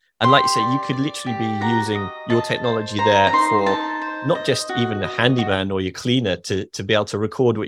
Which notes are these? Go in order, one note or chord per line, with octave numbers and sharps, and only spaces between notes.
G4 C6
D5
D5
G4
F#4 A#5
D#5
D#5 A5
C5
C5 A#5
A#5
D#4 C6
D#4 A5
C5
D#5
F#4
D#5
F#4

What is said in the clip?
and like you say, you could literally be using your technology there for not just even a handyman or your cleaner to to be able to record what